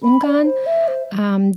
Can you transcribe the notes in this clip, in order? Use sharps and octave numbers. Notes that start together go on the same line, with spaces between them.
B5
D5
C5
E5
C5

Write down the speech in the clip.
Ungarn, ähm,